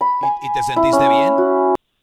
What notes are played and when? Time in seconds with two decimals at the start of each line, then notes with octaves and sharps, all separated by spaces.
0.01 B5
0.23 G#5
0.76 E4
0.92 C#4
1.38 F#4